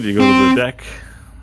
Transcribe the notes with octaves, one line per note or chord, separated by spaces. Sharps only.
C4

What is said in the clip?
Do you go to the deck?